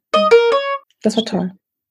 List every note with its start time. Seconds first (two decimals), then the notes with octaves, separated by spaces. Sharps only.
0.14 D#5
0.31 A#4
0.52 C#5